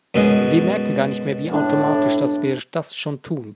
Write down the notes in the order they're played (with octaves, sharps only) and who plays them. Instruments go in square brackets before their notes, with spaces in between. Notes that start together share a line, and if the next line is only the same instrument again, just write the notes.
[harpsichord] F#2 B2 G#3
[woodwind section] A2 D4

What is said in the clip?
wir merken gar nicht mehr, wie automatisch dass wir das schon tun.